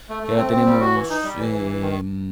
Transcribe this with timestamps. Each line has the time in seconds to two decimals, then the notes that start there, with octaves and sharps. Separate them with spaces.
0.09 A3
0.23 A3
0.37 C4
0.52 C4
0.66 G3
0.81 F#4
0.95 E3
1.09 D#4
1.24 G3
1.39 E3
1.53 E3
1.67 E3
1.81 D#3